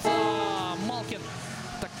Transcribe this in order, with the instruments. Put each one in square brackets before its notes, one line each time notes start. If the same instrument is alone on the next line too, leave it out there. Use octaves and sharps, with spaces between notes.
[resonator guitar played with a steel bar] E4 G#4 A4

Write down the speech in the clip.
А, Малкин так